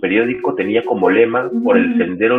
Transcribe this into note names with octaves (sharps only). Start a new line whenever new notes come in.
F#4
F#4
F#4
F#4
A#4
F#4
A#3
B3
A#3
B3
A#3